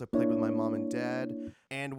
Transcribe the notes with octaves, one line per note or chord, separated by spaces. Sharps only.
A#3 D4 E4 C#5